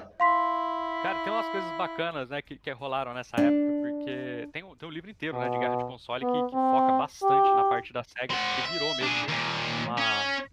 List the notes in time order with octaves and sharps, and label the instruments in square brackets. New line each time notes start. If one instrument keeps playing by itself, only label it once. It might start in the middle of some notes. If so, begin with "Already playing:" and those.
[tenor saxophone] E4 [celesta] F5 C6 B6
[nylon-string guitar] D4
[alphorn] B2
B3
C4
G4
[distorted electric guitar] C4 F#5
E5
D4 G#4
D#2 A#2
C#4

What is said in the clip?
Cara, tem umas coisas bacanas, né, que, que rolaram nessa época, porque tem, um- tem um livro inteiro, né, de guerra de console que, que foca bastante na parte da SEGA, porque virou mesmo uma,